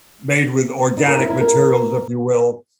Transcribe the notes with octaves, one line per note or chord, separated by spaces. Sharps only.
D#4
A#4
E4
E4
A#4